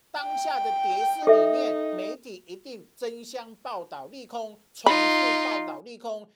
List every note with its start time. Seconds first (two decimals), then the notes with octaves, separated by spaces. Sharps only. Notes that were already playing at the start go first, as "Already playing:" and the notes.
0.20 G5
1.27 D#4 A4 E5
4.86 D#4 F4 B5